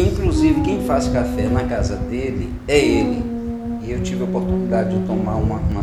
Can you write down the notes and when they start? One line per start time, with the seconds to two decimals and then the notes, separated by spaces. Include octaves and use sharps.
0.32 D#4
0.52 C#4
0.72 B3
2.79 D#4
2.90 C#4
3.02 B3
3.13 A#3
3.93 F#3
5.33 C#3
5.44 D#3
5.54 F3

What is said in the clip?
inclusive quem faz café na casa dele é ele. E eu tive a oportunidade de tomar uma, uma